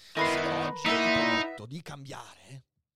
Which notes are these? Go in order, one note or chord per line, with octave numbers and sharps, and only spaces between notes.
D#3 B3 E4 A#4 B4 C6
A#2 B3 C4 D#4 E4 E5